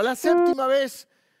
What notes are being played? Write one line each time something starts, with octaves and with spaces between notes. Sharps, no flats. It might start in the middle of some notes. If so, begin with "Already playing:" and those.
F4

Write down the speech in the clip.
A la séptima vez